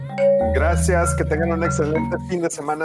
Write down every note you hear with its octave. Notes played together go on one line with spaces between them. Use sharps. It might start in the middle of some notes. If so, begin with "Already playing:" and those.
Already playing: C#3
G3
C#5
D#2
E3
C#3
F#3
C#3
A#3